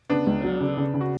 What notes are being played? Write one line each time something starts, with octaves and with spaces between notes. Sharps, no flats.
C#3 B3 D4
C#2
F#3
C#3
C#3
C#3
F#4